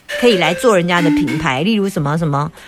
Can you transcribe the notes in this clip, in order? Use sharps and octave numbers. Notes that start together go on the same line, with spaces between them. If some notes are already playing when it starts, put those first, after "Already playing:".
D5
C#5
C5
D4
D#4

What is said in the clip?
可以来做人家的品牌，例如什么什么